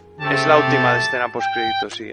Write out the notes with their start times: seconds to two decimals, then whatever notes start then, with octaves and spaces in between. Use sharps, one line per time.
0.20 A3 C4 G4 A5
1.40 G5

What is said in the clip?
Es la Mm, última de escena post créditos, sí.